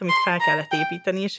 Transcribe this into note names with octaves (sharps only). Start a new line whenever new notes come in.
C6
A#5
G5